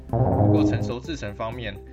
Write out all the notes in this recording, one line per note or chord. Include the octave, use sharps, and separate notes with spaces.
A#2
C3
F#2
C3
G#2